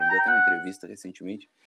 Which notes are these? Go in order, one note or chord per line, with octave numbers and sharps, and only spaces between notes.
G5
A#5
G5
F#5